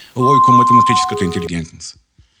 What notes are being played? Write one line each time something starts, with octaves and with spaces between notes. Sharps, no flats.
C6
F#5
G#4